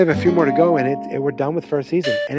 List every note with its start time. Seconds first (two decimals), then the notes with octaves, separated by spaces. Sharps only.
0.12 G2 D3 B3
0.25 G#3 C#4 F#4
0.39 A#3
2.04 D5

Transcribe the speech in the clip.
have a few more to go, and it, it we're done with first season. And